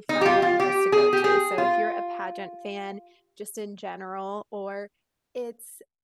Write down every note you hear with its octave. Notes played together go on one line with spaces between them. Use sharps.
D#4
G4
F4
F4
G4
G#4
G4
G#4
F4